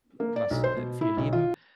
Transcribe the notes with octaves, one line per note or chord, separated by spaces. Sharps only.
A#3
D5
B1
C5
B2
E4
B1
F4